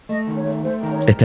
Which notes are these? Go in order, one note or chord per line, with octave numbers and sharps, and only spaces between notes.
A3 D#5
D#3
C#5
A3
A3 C5
D#3
C#5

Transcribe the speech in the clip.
Esta